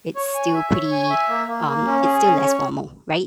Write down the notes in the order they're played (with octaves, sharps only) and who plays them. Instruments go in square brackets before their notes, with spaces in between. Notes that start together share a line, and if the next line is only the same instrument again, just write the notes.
[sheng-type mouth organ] C#5
G#5
E5
C#5
G#5
E5
A#3
A#3
A#3
C#4
G#4
C#4
C#5